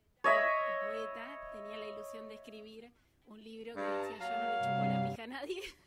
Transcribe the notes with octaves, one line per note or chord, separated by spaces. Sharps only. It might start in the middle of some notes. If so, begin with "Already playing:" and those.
C#5 D#5 E5 B5
G2 A5 A#5
F#3 A#3 F5
G2 C3 G3